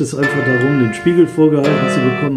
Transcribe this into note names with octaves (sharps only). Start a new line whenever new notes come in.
D3 G3 F4 A4 A6
D#3 F3 G3 G#3 F#4 D5 E5